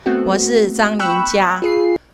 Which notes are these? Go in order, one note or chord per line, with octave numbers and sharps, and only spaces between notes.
A3 B3 C4 F#4
G5 B5 C#6 E6 F#6
F4 G#4 C7